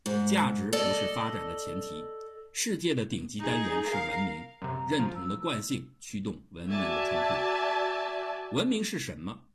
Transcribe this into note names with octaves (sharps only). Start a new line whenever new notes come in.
G#2
A4 D5 D#5
D#4 G#4
A#4 F5
F#2 C3 A#5
F3
E6
F#4 D5 E5 G#5 A5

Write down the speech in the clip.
价值不是发展的前提。世界的顶级单元是文明，认同的惯性驱动文明的冲突。文明是什么？